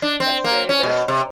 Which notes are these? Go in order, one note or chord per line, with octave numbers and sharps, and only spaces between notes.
D4
C4
A#3
C#4
B2
C3